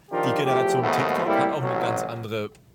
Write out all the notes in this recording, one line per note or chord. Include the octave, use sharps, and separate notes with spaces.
D#3 F3 D4 F4 G4 A#4
E2 F3 A3 G4
D#2 G#2 D#3 F#3 A3 B3
A2 G3 A#3 C4 E4
A1 C3 F#3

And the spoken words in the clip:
die Generation TikTok hat auch eine ganz andere